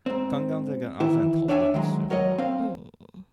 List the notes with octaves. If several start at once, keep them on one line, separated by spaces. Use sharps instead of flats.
G#2 C4
D#3 E3 E4
D4 C#5 D5 E5 F5 G#5
D#3 F#3 G#3
F#3 A#4 C#5 D#5
C4 F5